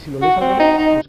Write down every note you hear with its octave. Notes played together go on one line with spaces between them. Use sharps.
F#4
C4
D#4
D#4